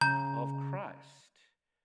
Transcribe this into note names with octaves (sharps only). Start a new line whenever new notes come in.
C#3 A#5 G6